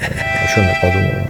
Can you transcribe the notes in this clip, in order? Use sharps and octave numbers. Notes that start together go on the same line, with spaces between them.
E5 G5